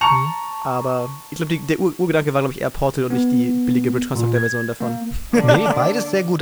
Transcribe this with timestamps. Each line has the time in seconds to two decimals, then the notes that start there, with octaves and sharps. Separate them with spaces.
0.01 A5 A#5 C#6 C#7 F7
3.10 B3
4.15 A#2
4.36 G#6
4.81 A#3
5.30 D3 A#3 D4 D5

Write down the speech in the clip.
Mhm. Aber ich glaube, der Ur Urgedanke war, glaube ich, eher Portal und nicht die billige Bridge Constructor-Version davon. Nee, beides sehr gut.